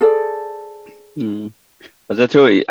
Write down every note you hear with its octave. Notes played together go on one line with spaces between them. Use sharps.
G#4 A4 C5 D5